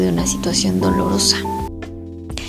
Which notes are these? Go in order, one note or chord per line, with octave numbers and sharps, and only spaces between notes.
C2 C6
C2
G3 B5
G3
A5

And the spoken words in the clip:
de una situación dolorosa.